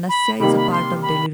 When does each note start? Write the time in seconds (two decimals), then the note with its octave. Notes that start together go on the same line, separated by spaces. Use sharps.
0.09 B5
0.40 C3 D#3 G3 A#3 B5
0.56 B5
0.72 C6
1.02 B5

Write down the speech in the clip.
nasya is a part of daily